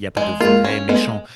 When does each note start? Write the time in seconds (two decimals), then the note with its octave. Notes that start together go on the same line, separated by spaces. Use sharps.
0.17 G#3
0.40 G#3 A#3 F4
0.64 C#4
0.89 G#3 A3 B3